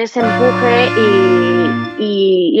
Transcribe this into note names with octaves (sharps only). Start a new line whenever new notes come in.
A2 F#3 D4 F4 F5 D6 F#6 A6
A#3